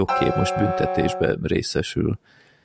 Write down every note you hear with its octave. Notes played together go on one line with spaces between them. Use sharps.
F#3 C5 G5 E6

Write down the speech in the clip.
oké, okay, most büntetésben részesül.